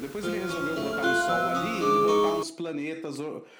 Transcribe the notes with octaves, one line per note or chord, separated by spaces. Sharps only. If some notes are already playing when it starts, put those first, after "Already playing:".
F3 F6
C#4
A3
F6
F4 F#6
F3 E6
C#4 D#6
G#3 D6
D#4 C#6